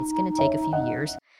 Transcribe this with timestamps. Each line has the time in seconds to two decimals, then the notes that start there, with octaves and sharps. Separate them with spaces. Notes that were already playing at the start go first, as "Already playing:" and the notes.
Already playing: D#4
0.39 C#5 E5
0.73 D#5 F#5